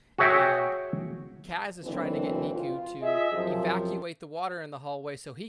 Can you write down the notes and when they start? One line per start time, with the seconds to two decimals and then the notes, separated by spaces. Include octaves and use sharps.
0.18 F#4 G#4 C#5 E5 F#5 G5
1.83 F#1 B2 D3 E3 C4
2.54 F4
3.01 F4 G#4 D#5 E5
3.32 F#2 C3 F3